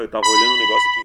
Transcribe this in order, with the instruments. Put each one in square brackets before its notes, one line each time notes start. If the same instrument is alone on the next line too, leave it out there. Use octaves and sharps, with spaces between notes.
[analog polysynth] B5